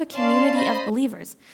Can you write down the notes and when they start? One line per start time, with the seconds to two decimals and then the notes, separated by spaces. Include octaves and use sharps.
0.12 C#4 D5 F5 A5 C6
0.54 C5 D#5 B5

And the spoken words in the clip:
a community of believers